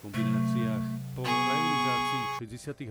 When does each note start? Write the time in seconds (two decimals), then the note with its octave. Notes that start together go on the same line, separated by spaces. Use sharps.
0.14 C3 F#3 A3
1.25 B3 G#4 C#6